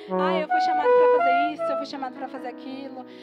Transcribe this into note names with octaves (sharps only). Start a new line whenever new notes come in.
F#3
F#5
B4
F5
E5